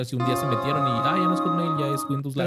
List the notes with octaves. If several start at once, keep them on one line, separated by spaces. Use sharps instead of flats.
C3 C#4 F4 D#6
D#4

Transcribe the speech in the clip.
Así un día se metieron y ah, ya no es Hotmail, ya es Windows Pero